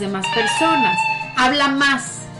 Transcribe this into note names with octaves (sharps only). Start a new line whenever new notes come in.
A#5
D5
G#5
A#5
A5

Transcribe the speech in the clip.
demás personas. Habla más,